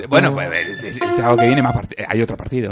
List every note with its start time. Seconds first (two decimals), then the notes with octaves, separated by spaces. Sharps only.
0.13 C#3
0.55 A6
1.01 F4
1.38 F5